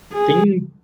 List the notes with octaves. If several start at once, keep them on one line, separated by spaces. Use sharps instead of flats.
G#4